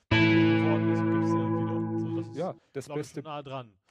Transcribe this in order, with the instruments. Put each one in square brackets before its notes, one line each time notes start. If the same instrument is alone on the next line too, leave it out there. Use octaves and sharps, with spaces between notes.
[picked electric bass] A2 [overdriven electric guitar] E3